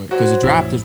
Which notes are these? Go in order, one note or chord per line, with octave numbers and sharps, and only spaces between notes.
F#3 F#4 C5
A#1 F#2 E4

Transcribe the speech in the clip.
it. Because the draft is